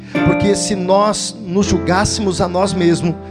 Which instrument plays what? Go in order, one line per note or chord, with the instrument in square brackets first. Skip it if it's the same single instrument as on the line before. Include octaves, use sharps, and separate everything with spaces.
[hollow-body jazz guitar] F3 D4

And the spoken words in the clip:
Porque se nós nos julgássemos a nós mesmos,